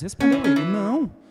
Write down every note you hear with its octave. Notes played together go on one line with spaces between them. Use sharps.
C#4
E3
C#4
E3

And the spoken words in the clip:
Respondeu ele: Não,